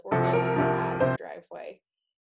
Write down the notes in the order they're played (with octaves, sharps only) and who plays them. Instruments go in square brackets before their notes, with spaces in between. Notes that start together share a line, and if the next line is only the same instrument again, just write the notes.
[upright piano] C2 C3 F3 [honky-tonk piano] A4
[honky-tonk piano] A#4
[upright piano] C2 C3 F3
[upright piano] C3 [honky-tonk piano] C5